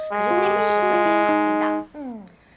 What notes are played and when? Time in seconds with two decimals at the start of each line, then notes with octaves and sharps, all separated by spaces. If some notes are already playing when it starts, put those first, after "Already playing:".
Already playing: D#5
0.12 G#3
0.31 F4
0.38 F#4
0.45 G4
0.51 G#4
0.59 A4
0.70 G#4
0.82 F#4
0.93 F4
1.06 E4
1.29 D#4